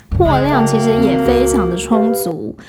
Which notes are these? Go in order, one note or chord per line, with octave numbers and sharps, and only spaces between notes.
F#2 C#3
C#3 G#3
E2 F#3 A#3 E5 G5 A5
C4
C#2 F#4
G4 B4 F5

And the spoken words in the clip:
货量其实也非常的充足，